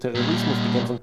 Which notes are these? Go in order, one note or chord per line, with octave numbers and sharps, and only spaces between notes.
A#2 G3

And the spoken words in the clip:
Terrorismusbekämpfung.